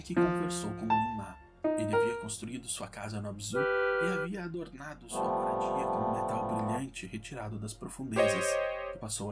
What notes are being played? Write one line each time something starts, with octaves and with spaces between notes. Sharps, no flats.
F3
A5
D#4
A#4
G4 B4 F6
C3 F3 G3 A3 B3
G4 C5 C#5 D#5